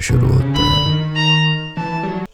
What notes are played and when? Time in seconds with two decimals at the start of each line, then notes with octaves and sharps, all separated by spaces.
0.09 B2
0.24 C3
0.40 C#3
0.55 D3 B5
0.86 D#3
1.16 A#5
1.76 E3 A5
2.03 G3
2.08 F#3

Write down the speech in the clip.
शुरू होते हैं।